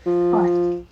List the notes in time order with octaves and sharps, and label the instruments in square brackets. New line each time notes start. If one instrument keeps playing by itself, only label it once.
[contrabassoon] F3